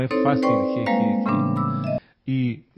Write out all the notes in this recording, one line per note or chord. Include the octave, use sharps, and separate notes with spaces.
C4 D#4 E4 A4 C5 C#5
B4 C5 D5 G5 C6 C#6
G3 G#3 A#3 B4 C5 F5
A2 C#3 E3 G3 B3 D4
B5 D6 E6
D#5 E5